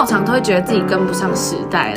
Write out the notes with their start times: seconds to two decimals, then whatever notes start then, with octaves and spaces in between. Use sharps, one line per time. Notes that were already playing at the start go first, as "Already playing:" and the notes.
Already playing: A#4
0.09 D#3 F#3 A3 C#4
0.68 D3 F#3 A3 C4
0.97 B4
1.12 B4
1.27 D3 G3 A#3 C#4 C5